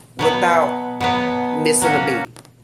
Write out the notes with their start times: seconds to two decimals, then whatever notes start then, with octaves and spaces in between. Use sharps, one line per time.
0.19 B2 F#3 B3
1.01 B2 F#3 B3
1.82 F#3 A#3 C#4 F#4